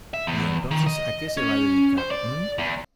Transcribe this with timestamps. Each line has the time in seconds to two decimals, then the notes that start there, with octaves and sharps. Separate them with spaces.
0.14 E5
0.27 E2
0.71 D#3
0.87 D#5
1.37 C#4
1.98 C5
2.11 D5
2.58 E2